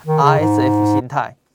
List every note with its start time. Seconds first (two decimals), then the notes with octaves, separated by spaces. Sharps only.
0.06 D#3
0.22 C#3
0.39 G#2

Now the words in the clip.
RSF 心态。